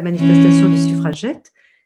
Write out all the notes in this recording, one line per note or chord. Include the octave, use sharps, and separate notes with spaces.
E3 C#4